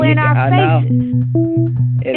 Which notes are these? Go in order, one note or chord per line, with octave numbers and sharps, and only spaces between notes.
B2
B2
B2
B2
B3
B2
E4
B2
B2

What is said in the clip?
Uh, you- in our I know. faces. It